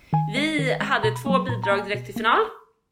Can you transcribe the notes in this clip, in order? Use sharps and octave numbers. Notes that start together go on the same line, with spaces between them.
D#3 G#5
G#3
D#3
G#3
B2 A#5
B5
F#3 A#3 C#6
B5
A#2 A#5
A#5
A#3
G#5
B2
A#3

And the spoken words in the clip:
Vi hade två bidrag direkt till final.